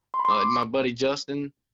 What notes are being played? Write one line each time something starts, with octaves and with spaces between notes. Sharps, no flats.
C6
B5
C6
D6